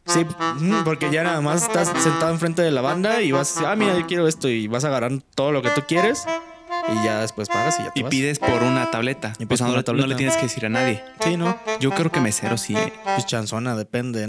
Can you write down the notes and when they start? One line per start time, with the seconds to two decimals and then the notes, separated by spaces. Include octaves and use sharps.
0.08 F3
0.40 E3
0.71 E3
1.02 F3
1.24 E3
1.48 F3
1.60 A#3
1.68 A3
1.77 G3
1.85 F3
1.94 C3 E3
2.87 F3
3.10 A3
3.33 F3
3.56 E3
3.79 C3 E3
5.65 D4
5.96 F4
6.27 E4
6.70 F4
6.83 E4
6.95 F4
7.50 F4
8.42 G3 C4 E4
10.27 E4
10.74 C4
11.21 A3
11.44 A#3
11.67 A3
11.90 G3
12.13 F3
12.44 G3
12.75 A3
13.07 G3